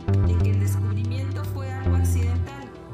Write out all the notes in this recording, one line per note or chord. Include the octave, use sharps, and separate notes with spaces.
G2
F2
G2
F2